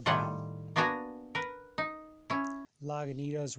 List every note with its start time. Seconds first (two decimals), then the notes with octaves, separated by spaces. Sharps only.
0.06 A2 D#3 G3 F4 F#5 G#5
0.76 A#3 B3 D4 F#4 G#5 A#5
1.35 A#4 B4
1.78 D#4
2.30 C#4 E4